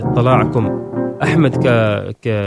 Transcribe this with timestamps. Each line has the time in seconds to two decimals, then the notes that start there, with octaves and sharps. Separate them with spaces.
0.02 D2 C3 D#3 F#3 A#3
0.31 D2 C3 D#3 F#3 A#3
0.62 A#2 G3 C4
0.93 A#2 G3 C4
1.24 F2 C3 D#3 F#3 A3
1.53 F2 C3 D#3 F#3 A3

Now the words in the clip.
اطلاعكم أحمد ك ك